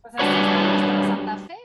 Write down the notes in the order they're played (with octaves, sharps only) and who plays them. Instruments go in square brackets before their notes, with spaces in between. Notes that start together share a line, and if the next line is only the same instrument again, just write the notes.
[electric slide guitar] G3 D4 F#4 B4 C#5